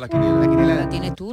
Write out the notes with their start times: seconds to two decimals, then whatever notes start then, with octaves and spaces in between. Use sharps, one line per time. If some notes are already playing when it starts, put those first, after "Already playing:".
0.11 C#2 C#3 E3 E4
0.57 C2 C3 E3 C4 D#4